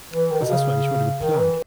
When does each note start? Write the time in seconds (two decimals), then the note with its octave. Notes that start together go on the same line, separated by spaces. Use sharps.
0.14 E3
0.31 D#3
0.42 B2
0.49 C#3
1.19 D#3
1.37 E3